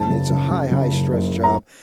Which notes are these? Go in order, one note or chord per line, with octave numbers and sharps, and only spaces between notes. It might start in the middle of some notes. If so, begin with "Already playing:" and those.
Already playing: F#1 A5
C#3
C#3
C#3
C#3
F#1
F#1
F#1
A#5